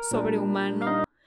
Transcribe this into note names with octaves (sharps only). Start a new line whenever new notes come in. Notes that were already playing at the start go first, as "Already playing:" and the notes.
Already playing: A#4
A#2 G3 D4
F5
D#4 D#5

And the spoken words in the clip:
sobrehumano,